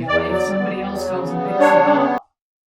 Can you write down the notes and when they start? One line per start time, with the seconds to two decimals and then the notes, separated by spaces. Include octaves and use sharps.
0.08 E2 D5
0.25 F#3
0.34 D5
0.41 D3
0.59 B3
0.75 E2
0.93 F#3
1.09 C#3
1.26 B3
1.42 G3
1.60 D4 C#5
1.76 C#3
1.94 B3